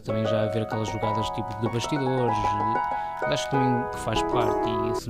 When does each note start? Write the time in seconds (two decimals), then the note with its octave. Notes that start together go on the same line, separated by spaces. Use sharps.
0.09 C#5 E5
0.24 D#5 F#5
0.71 F#5 A#5
0.88 F#5 A#5
1.02 G#5 B5
1.66 A#5 C#6
1.84 E5
1.96 F#5
2.06 G#5
2.17 A#5
2.28 G#5 B5
2.44 G#5 B5
2.60 G#5 B5
2.75 F#5 A#5
2.91 E5 G#5
3.22 D#5 F#5
3.53 G#4 B4
4.16 E4 G#4
4.31 D#4 F#4
4.47 E4 G#4
4.63 E4